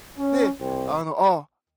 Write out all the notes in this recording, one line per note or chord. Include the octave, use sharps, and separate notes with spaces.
C#4
C2 C4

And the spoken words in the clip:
で、あの、あ、